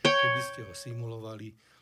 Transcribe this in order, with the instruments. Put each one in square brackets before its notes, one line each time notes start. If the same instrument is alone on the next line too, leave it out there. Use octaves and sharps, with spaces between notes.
[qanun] C#5 G5